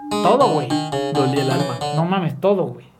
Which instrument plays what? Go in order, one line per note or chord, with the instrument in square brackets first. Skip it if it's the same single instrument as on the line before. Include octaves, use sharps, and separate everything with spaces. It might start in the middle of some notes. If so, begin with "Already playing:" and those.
Already playing: [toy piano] D4
[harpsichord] G#3
[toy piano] F4
[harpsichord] D3
[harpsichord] D#3 [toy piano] D4
[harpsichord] C#3
[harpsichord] D3 [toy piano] D4
[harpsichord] D#3
F3
[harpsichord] E3 [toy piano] C#5
[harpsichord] D3